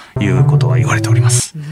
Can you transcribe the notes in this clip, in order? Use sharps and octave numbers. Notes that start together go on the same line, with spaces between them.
C3
D3
B2
A2
B2